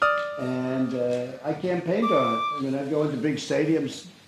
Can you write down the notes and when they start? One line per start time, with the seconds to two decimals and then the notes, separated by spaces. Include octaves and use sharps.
0.02 D5 D#6 F6
2.02 D6